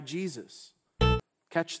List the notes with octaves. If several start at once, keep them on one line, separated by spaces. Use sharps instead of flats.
B1 A4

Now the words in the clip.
Jesus. Catch